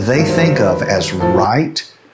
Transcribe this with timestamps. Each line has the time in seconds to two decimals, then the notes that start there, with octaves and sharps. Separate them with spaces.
0.15 G2 D#3 F#3 A#4
0.29 C5
0.42 C5
0.55 B4
1.20 A2 F3 A4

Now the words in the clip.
they think of as right,